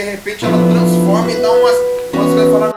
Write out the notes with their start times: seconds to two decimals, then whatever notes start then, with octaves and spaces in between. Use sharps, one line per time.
0.42 F3 A3 B3 D4 E4 F4
1.22 F#4 B4
2.13 E3 B3 C#4 F#4